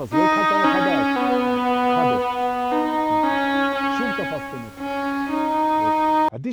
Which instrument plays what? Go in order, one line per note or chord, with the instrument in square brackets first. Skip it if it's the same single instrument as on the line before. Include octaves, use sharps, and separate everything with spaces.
[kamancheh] D#4
C#4
B3
B3
D#4
C#4
C#4
C#4
D#4